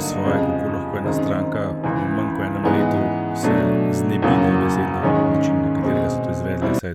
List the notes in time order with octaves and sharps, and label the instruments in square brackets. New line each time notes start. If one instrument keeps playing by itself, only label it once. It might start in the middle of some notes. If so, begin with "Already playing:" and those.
Already playing: [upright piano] G2 D3 F#3 A#3 D#4
F2 C#3 F3 G#3
F#2 D#3 G#3 C4
C#2 C#3 E3
G#2 E3 G#3 B3
B2 F#3 A3 D4
E2 C#3 F#3 A#3
G#2 D#3 G#3 C#4
B2 G#3 C4
B2 G3 C4 E4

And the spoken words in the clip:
svoje, kako lahko ena stranka v manj kot enem letu se znebi dobesedno način, na katerega so to izvedli, saj